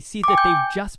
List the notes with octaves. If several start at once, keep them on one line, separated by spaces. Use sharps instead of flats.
G5 G#5 D6 G6